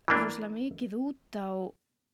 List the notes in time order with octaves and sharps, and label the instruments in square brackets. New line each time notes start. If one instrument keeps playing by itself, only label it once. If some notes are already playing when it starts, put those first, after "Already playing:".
[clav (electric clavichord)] E3 A#3 D4